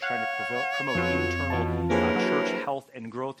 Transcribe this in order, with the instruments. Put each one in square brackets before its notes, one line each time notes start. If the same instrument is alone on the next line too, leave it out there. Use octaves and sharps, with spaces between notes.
[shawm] C#5 [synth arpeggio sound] F5 F#5
[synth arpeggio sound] F2 F4 [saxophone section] B2 F#3
[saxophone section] B2 [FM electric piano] E3 A5
[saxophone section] G2 E3 C#4 [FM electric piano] A#3 G#4 C5 [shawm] A#4
[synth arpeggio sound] F#3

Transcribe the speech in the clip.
trying to provoke, promote internal uh, church health and growth.